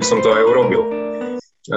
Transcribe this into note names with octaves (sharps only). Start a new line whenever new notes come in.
A3 B4
C5
D4 C#5
B4
A3 A#4
D4
B3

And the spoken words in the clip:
by som to aj urobil. Eh,